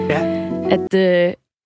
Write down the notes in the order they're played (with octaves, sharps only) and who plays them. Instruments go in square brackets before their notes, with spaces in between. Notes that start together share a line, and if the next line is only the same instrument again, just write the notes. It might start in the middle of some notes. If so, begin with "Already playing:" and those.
Already playing: [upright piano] F#1 F#2 E3 A4
E4
F#2 F#3 B3 E4
F#4